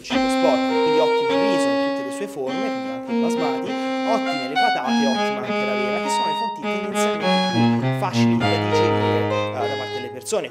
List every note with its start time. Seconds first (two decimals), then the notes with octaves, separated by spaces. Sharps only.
0.10 C4
0.70 A#4
1.29 C#4
2.47 C4
3.08 A#3 A#4
3.37 C4
3.67 C4
4.26 F5
4.56 F#5
4.85 A#3 G#5
5.16 G#3
5.44 G#3
6.03 A#5
6.63 G#3
6.93 G#3
7.22 F#3 G#5
7.52 A#2
7.82 C3
8.12 A#2
8.41 G#2 F5
8.71 A#4
9.00 A#4
9.30 C5
9.61 G#4